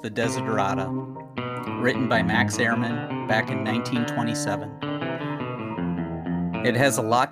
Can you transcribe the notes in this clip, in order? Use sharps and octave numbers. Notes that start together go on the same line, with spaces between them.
C3
B2
A2
A2
F2
G#2
A2
B2
D3
C3
B2
C3
B2
D3
D3
C3 E3
D3
B2
A2
F2
E2
F2
A2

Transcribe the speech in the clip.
the Desiderata, written by Max Ehrmann back in 1927. It has a lot